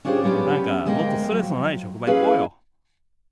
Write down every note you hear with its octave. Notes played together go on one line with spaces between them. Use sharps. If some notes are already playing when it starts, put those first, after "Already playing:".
C#4 D4 F4 G4 G#4 C5
F#3 B3 C#4 D4 G4
D2 G#3 A#3 D#5 F#5 G5
F3 F#3
A#3 C#4 E4 G#4 B4 F5